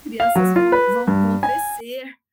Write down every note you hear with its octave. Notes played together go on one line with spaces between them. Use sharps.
F5
F#3
F4
B4
G2
G#5